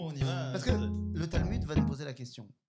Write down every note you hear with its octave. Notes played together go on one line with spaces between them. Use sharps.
C3
F2 G#3
F1 C2 F#2
E2 D#3 G#3 A#3